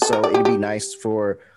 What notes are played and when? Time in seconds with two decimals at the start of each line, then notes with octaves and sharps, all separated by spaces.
0.02 A4
0.13 A#4
0.24 D5
0.34 G4
0.45 G4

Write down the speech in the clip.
So it'd be nice for